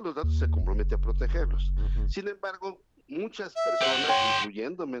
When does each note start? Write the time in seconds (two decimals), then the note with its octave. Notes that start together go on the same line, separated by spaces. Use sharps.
0.23 D#2
0.62 F#1
3.55 E5
3.82 G4 C5 F#5
4.08 C#5 G5 C6